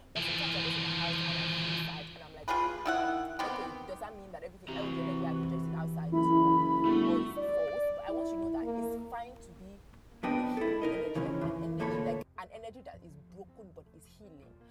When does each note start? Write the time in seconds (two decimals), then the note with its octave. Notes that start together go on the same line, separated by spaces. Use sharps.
0.17 E3 F3
2.48 F4 G4 G#4 B4
2.86 D#3 E4 F#5
3.39 D#3 B3 C4 G4
4.68 C3 E3 F#4 A#5
6.12 F#1 E4 B5
6.85 G1 A3 F#4
7.37 D5
8.08 E4
8.62 A#3
10.23 F2 B3 D4 B4 D#5 G5
10.57 E4 A4
10.82 D#4 A#4 D#5
11.15 C#3 E3 F3 C#4
11.41 E3
11.79 D2 A#2 A#3 A4 C#5 B5